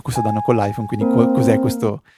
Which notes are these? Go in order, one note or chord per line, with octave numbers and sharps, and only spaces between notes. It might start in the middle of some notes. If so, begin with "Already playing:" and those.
G#5
A#3 C4 A#4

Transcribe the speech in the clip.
questo danno con l'iPhone, quindi co- cos'è questo